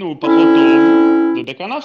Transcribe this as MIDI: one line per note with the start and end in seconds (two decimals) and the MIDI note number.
0.24 1.40 50
0.24 1.40 60
0.24 1.40 61
0.24 1.40 64